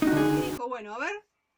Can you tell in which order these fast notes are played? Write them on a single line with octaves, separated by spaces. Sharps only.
D#4 F#4 D3 G#4